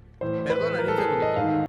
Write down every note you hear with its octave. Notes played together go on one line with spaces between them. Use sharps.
A2 E3 C5
B4
A#4
A4
G#4
D#5
G#2 D#3 F5